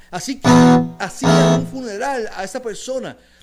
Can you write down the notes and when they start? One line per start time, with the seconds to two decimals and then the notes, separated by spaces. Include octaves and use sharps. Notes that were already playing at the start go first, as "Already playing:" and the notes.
0.45 E2 B2 F#3 B3
1.24 E2 D#3 A3